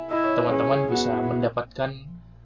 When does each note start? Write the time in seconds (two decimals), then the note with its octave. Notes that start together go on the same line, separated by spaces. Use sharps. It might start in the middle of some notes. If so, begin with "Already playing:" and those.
Already playing: E5 G#5
0.11 E4 D#5
0.24 C#5
0.38 B4
0.51 C#4 G#4
0.72 G#4
0.92 B3 F#4
1.12 E4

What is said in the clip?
teman-teman bisa mendapatkan